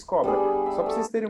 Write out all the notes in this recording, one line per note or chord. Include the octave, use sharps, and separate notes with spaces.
G3 B3 D4 G#4
E5
A3 A4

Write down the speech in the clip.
cobra? Só para vocês terem